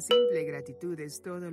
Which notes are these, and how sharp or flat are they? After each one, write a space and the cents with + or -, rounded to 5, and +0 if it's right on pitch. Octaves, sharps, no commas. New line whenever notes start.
B4 -25